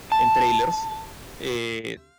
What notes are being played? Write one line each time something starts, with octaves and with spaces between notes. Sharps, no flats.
A5